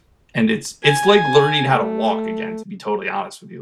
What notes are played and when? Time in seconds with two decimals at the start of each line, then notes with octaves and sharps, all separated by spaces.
0.84 G#5
1.72 A3